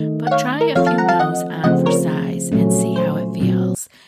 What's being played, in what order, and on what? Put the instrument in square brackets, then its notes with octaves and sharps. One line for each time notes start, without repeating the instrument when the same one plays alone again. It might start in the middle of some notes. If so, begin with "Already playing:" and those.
Already playing: [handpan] D#3 A3 D#4
[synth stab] F#5
C#5 F5
A#4
[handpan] F3 C4 F4 A4 [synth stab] C#5 F5
[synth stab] F5 A5
F#5 A#5
F5 A5
D#5 F#5
[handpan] C#3 F3 A3 C4 [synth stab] D#5 F#5
[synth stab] A#4 C#5
[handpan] A#2 F#3 A3 C#4
[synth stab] C5
[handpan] A#2 F#3 C4